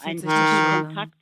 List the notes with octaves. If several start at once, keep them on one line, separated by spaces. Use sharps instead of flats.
D#3